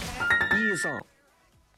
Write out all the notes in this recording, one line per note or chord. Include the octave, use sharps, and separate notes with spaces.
F6
A#6
A6
A6